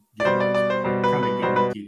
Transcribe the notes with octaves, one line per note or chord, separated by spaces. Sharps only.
D5
B2 G3 C5
D5
D5
C5
B2 G3 C5
B4
B4
B2 G3 C5
B4